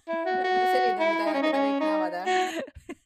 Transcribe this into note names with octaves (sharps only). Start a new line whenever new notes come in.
E4
F#4
F#4
E4
D#4
C#4
D#4
C#4
D#4
F#4